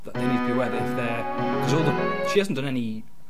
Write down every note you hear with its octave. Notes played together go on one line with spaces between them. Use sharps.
B2 B3
C#3
B2 B3
C#4
B2
C#3
E3 B4
G#3
F#3
G#3 C#5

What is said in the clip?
That they need to be aware that if they're because all the she hasn't done any